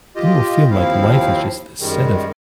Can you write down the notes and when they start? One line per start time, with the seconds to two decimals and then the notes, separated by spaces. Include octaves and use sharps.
0.16 F4 G4 D#5
0.70 D#2 F3 C4 E4 F5
1.80 F#2 D#3 G3 G#3